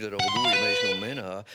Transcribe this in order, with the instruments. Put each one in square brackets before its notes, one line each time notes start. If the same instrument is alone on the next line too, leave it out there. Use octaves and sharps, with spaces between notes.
[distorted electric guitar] F#5
C6
B5
F5
B4